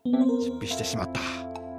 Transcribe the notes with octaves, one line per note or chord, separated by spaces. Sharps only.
B3
C4
C5
A#4